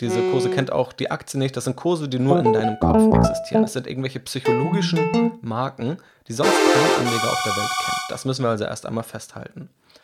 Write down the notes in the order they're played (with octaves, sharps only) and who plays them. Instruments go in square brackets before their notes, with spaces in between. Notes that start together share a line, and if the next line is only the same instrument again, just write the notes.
[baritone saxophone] F#3
[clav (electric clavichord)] F3
A4
F#5
E2
A3
A#1
E5
A3
[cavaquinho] A4 A#5
[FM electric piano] E3 F3
[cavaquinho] A4
[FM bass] A#3
[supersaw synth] D#4 F4 G4 A4 C5
F#5 C#6 D6